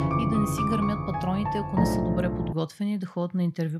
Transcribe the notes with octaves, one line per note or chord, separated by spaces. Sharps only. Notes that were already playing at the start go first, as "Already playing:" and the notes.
Already playing: G1 F2 C#3 E3 C#6
D6
D#6
D6
D6
C#6
G#5
A5
B1 A2 F3 A3 D4 A#5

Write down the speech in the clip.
и да не си гърмят патроните, ако не са добре подготвени, да ходят на интервю